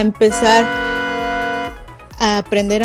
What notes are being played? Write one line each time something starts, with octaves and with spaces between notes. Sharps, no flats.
F#2 A#3 B4 F5 F#6